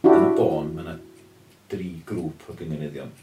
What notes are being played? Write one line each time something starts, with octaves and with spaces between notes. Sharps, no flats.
D4 E4 F#4 G4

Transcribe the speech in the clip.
yn y bon mae yna dri grŵp o gyngeneddion.